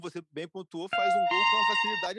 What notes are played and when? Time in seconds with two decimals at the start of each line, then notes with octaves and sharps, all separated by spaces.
0.93 F5
1.31 A#5 C6